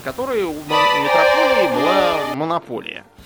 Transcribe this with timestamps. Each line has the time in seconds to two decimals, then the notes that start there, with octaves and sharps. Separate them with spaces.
0.70 B4 D5 A5 B5 D#6
1.03 C5 D5 G5 G#5 A#5
1.74 D4 G#4 D5 D#5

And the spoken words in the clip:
которые у метрополии была монополия.